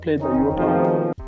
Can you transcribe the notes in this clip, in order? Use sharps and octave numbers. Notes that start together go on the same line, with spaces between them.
D#3 C4 C#4 D#4
B2 D#3 F3 G#3 A3 C4